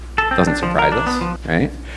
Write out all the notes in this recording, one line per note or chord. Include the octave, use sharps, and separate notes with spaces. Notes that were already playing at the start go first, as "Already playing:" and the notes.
A4
C4
D4
F3
A#4
D4
B3
F3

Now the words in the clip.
Doesn't surprise us, right?